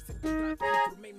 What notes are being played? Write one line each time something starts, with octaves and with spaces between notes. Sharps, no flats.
D#4
G#4 C#5 A#5